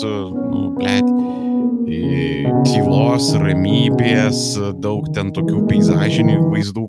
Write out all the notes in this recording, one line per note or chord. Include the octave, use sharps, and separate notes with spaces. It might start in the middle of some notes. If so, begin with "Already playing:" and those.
Already playing: C#4
B3
C#4
B3
B3
C#4
B3
A#3
C#3
B2
C#3
B2
C#3
C#3
D#3
C#3
B2
C#3
D#3
E3
G#3
A#3
G#3
E3
D#3
E3
E3
D#3
E3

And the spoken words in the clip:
nu, blėt, tylos, ramybės, daug ten tokių peizažinių vaizdų,